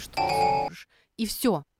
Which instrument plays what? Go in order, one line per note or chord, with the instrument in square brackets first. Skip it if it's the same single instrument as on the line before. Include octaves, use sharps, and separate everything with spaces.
[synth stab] F2 D3 F#3 [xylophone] G5 A5
[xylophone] F#5 G#5
F#5 G#5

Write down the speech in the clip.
что ты сможешь, и все,